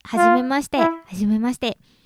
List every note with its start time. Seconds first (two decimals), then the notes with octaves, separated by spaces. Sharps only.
0.16 F4
0.78 E4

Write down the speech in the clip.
はじめまして。はじめまして。